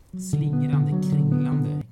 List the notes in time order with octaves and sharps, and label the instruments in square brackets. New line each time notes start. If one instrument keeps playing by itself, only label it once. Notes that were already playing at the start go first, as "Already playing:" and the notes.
[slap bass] F#3
D3
B3
D3
F#3
D3
B3
D3